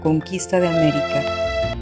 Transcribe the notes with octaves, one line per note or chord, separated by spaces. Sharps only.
E5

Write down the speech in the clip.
conquista de América,